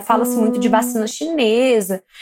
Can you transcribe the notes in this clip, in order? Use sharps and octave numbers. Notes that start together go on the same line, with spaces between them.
B3